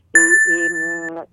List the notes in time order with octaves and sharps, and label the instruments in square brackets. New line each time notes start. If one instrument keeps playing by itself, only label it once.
[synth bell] A6